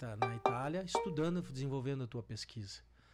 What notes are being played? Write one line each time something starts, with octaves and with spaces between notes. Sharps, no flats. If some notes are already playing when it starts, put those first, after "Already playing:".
G4
G4
A#4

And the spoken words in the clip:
na Itália estudando, desenvolvendo a tua pesquisa.